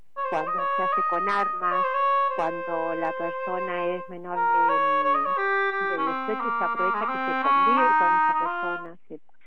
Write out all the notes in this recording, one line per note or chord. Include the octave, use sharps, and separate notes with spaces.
C#5
C5
D#5
C#5
D#5
D#5
C#5
C5
C#5
C5
A#4
C#5
C#5
D#5
C#5
G4
G4
C#4
C4
A#3
A#3
G#3
A#3
C4
C#4
D#4
D#4
F4